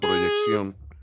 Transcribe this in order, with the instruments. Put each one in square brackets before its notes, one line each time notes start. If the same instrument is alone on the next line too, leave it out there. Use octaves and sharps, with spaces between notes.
[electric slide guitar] G#4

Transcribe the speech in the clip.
proyección,